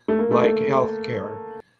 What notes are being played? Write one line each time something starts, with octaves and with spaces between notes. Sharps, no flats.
A3
A#3
A3
A3